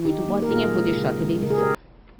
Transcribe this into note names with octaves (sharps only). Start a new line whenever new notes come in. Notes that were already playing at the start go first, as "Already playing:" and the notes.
D#3 D#4 G4
A#3
A#4
A#2 F4 G#4
G#3
C#3
G#3
C#3 A#4
G#4
G4 A#4